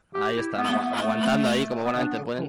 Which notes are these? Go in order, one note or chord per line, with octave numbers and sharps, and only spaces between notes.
G4
E4
B3
A3
B3
A3
B3
D4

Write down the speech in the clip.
Ahí están, agua- aguantando ahí como buenamente pueden.